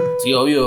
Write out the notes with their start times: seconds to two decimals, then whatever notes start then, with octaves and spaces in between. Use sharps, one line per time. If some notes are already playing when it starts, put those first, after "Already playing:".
Already playing: B4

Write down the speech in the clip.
Sí, obvio.